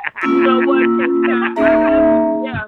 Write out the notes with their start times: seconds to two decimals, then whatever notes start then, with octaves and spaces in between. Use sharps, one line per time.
0.21 A#3 C#4 F4 E6
1.56 A#3 C#4 D#4 G#4 E5 A#5